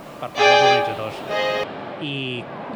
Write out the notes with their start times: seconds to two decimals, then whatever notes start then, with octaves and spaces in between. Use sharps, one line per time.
0.37 G#4 D5 G5
1.30 G#4 C5 D#5